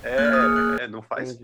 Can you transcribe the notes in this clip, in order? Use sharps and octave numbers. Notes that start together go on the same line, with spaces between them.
A#3 F#6
F6
D#6
G#4 F6
F#6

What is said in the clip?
É, é, não faz Entendi.